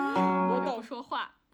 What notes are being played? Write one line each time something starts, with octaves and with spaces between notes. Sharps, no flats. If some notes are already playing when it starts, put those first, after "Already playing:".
Already playing: C#4
F#3